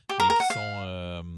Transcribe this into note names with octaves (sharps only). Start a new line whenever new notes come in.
G4
A#4
A#4
F#5
F5